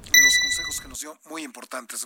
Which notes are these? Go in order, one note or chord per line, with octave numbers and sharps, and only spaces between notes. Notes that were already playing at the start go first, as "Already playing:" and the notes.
B6